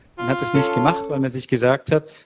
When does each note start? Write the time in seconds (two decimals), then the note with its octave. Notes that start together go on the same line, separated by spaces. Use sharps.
0.18 F4
0.55 C#4 A4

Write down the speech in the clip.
Man hat es nicht gemacht, weil man sich gesagt hat,